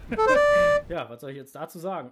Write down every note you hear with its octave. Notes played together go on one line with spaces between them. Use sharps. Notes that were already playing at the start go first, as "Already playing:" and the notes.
A4
C5
D5